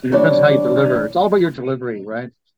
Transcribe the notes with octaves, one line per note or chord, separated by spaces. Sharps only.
D#3 E3 G3 D4 C#5 D5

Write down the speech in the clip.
It depends on how you deliver. It's all about your delivery, right?